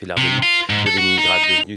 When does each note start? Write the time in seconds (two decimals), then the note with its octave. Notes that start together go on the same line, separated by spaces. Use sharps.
0.17 C3
0.43 F4
0.70 G#2
0.87 A4
0.98 F#4
1.18 D#4
1.44 D#4